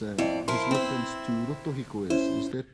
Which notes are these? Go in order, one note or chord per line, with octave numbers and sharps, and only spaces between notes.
F2 E4 D5
F3 E4 A#4 C6
C4 E4
C#4 E4 C5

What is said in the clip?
uh, his reference to Rotohiko is. Is that